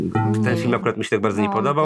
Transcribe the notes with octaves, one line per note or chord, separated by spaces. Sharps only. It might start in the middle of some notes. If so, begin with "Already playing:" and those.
A2